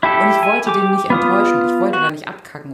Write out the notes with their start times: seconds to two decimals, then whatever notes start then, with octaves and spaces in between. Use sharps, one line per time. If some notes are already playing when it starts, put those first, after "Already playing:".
0.03 E4 G4 A4
0.43 G#5
0.67 G4 D6
1.10 B3 F4 D#6
1.93 F#4